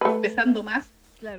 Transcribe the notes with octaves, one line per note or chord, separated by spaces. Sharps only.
A3 B4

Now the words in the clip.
pesando más, Claro.